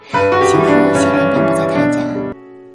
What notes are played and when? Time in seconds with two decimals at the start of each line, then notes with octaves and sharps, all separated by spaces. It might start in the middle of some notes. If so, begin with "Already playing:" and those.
0.13 G2 B4
0.32 F#4
0.41 G4
0.53 E3 G3
0.68 D4
0.94 G2 C#4
1.14 C#4
1.35 E3 G3
1.75 B2 D4
2.15 G3